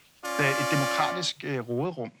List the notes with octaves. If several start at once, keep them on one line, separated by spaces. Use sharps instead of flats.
C#4 F4 D5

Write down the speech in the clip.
Øh, et demokratisk øh, råderum.